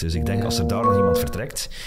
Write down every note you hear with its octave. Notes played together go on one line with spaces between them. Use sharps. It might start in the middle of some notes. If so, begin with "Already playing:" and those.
A#2
B4 C#6